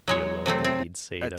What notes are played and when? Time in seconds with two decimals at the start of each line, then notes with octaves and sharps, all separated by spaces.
0.08 F#3 G#3 C#5
0.46 C3 F#3 A3 C4
0.64 C4